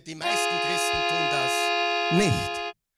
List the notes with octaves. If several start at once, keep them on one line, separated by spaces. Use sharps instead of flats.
F4 G#4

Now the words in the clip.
die meisten Christen tun das nicht.